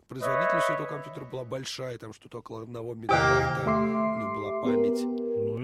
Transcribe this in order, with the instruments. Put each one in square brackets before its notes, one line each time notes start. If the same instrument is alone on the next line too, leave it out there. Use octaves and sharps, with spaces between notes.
[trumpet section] B4 C#5 D#5 E5
[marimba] E2 C3 D#3 [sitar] A#3 G4
[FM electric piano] A3 G4 E5 C6 D6 C7
B3 G4 A#4